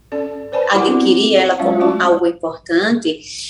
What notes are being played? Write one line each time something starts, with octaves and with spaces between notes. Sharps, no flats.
C#4 A4 D5
B4 C5 D5 G#5 A5 B5
E4 G4 A#4 F#5 G#5 D6
B3 C4 D4 E4 F#4
F#3 G#3 C#4 F4 E5 F5
A3 C#4 F#4 D5 A5 C#6